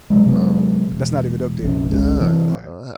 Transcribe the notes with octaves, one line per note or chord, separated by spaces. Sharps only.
C3 F#3 G#3
C3 F#3 G#3 B3
E1
A#1 F2 C3 C#4
D#1 G#1 C#2 C#3
C3 E3 C4